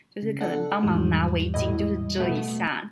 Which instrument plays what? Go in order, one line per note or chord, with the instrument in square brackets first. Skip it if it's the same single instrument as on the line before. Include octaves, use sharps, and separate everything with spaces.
[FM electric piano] C#3
[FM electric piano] D4 A4 [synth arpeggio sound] F#5
[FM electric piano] E2 G#2 G3
[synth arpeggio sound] A2 E4 D#5
B2 A3 B3